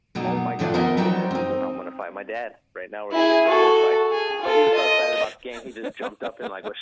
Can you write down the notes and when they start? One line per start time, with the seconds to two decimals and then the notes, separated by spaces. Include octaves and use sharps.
0.15 B2 F#3 A#3 B3 D#4
0.59 A2 D#3 F3 D4 F#4
0.74 B3 D#4 A#4 D#5 E5 G#5
0.97 F#3 G3 D#4 F#4 C5 G5
1.31 C4 D#4
3.12 E4 G#4
3.48 F#4 A4
4.11 G#4
4.41 F4 A4
4.74 D#5